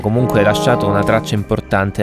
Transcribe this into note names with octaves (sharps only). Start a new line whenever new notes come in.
D#3 F#3 G#3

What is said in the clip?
comunque lasciato una traccia importante